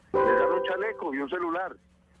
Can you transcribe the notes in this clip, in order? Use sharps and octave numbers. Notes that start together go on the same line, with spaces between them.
G4 B4 C5